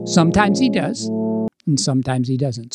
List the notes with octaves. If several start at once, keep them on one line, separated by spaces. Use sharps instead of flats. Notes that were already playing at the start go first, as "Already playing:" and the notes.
Already playing: A#2 F3 G#3
C#4
A2 F#3 A3